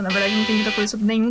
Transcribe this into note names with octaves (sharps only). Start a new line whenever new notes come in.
G4 B4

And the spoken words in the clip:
na verdade não tem muita coisa sobre nenhum